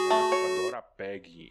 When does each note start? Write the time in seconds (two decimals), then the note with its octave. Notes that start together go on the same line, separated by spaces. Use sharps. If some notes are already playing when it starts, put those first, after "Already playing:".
Already playing: F#4 G#4
0.10 A3
0.32 C#5